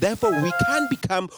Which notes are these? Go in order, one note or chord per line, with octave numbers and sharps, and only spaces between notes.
E5
G#5
C5
F5